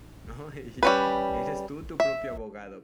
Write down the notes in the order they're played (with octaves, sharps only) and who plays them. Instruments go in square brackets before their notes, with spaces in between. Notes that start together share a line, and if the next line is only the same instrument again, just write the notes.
[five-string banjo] G3 C#4 B4
E5